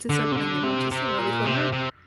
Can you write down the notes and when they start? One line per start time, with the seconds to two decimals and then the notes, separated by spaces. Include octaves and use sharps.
0.10 D3
0.32 C3
0.37 D3
0.64 C3
0.91 C3
1.18 A#2
1.45 C3
1.72 C3